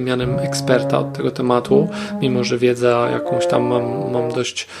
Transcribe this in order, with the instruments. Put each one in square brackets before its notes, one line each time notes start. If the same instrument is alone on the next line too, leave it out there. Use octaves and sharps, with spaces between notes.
[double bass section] C#3
G#3
[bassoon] D4
F3
D4
G2
D#3